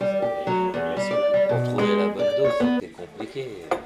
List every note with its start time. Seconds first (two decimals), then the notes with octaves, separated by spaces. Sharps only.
0.01 G3
0.22 G4
0.47 F#3
0.74 E2
0.97 G3
1.11 D5
1.34 G3
1.49 B2
1.79 G#3
2.19 D5
2.44 C#5
2.60 B3